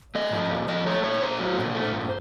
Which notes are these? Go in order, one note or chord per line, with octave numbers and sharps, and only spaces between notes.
A3 D#5
F3
A#2
F3 D#5
A3 C#5
A#2 C#5
A#2 C5
F#3
A#2
A3
A#2